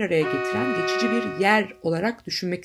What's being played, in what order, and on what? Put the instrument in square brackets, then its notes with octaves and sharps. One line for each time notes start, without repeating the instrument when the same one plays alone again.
[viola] F#4 D#5